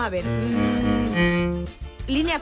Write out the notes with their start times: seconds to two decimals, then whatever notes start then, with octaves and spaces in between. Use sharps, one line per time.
0.22 A#2
0.53 G#2
0.83 G#2
1.13 F3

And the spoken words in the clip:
a ver. mm, líneas